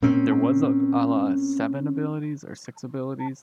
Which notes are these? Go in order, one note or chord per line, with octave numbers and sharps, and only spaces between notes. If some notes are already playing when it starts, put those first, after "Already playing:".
A#2 A#3 C4 C#4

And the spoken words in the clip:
there was a, a seven abilities or six abilities.